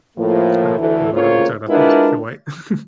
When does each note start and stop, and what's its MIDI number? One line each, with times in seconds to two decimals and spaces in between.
0.18 0.77 45
0.18 0.77 53
0.18 0.77 58
0.78 1.09 38
0.78 1.09 52
0.78 1.09 69
1.13 1.47 38
1.13 1.47 49
1.13 1.47 58
1.13 1.47 65
1.13 1.47 72
1.13 1.47 73
1.69 2.17 56
1.69 2.17 59
1.69 2.17 62
1.69 2.17 64
1.69 2.17 65
1.69 2.17 70